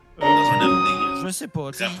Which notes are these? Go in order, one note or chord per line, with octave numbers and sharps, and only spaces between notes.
D4 A#4 A#5
F#3 C4 C#4 D#6